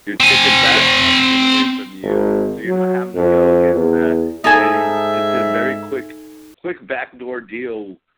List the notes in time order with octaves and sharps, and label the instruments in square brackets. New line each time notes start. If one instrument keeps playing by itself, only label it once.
[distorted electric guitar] C4 G#5
[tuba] G#1
F#3
F2
E2
[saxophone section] G#2 G#4 E5 [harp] D#4 A4 G#5